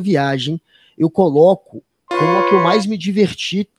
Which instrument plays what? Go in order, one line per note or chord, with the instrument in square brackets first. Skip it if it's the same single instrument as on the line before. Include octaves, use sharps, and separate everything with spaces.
[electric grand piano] F4 [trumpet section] B4 C#5 C6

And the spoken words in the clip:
viagem eu coloco como a que eu mais me diverti.